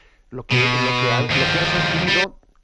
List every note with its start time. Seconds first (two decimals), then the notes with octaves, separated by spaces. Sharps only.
0.52 B2
1.30 D#2 F3
2.08 G3